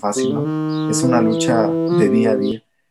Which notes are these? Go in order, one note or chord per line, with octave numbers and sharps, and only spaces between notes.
C3
D3
D#3
E3
F3
C3